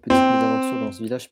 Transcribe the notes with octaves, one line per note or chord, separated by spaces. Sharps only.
C4